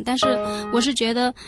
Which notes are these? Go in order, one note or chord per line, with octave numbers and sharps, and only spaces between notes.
G#3 D#5 D#6
G#3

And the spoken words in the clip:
但是我是觉得